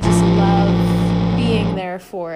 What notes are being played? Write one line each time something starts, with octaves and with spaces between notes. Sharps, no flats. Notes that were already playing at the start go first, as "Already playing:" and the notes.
A1 E3 F3